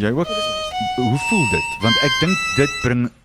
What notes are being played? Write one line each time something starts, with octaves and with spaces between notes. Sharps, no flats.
D#5
F#5
A#5 E7
C6 G6
E6 B6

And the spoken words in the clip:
Jy ook? Dit is my eerste. Hoe voel dit? Want ek dink dit bring